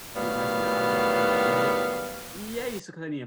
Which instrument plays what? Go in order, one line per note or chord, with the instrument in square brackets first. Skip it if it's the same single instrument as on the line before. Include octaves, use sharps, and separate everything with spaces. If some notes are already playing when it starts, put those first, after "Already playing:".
[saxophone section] A2 D#3 F#3 G3 B3 F5